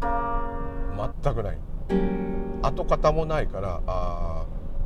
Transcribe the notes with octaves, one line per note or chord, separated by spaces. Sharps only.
C#3 A#3
F#3 G3 A#3 C#4 G4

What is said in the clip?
全くない。跡形もないからあ